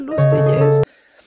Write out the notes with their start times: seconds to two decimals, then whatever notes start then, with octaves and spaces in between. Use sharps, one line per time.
0.11 D#5
0.17 C#3 C#5
0.32 A4
0.37 C#3
0.46 G#4
0.56 C#3 A4